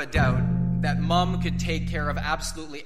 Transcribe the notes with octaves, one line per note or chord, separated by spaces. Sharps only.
E1 F3